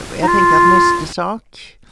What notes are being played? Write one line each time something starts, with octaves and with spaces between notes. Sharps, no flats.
D#4
F4